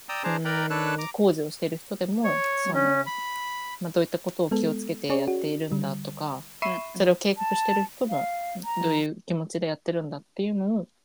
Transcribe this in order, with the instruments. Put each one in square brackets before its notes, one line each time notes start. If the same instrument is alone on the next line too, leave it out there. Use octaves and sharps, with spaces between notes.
[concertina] D5 G5 A#5 D#6 E6
D4 G#4 C5 A5 A#5
A#4 B4 D5 G5 A#5 B5
D4 A4 B4 C#5 E6 F#6
A#5 D6
[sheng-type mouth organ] C#5
C#4
B5
[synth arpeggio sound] G#3 B3 A4
C#4 G#4 C#5 D5
F#4
D3 G3
E5 B5 C#6 C7 D#7 E7
[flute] A5
F5
A#5